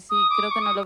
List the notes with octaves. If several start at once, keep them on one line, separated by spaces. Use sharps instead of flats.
D#6
D6
C#6
D#6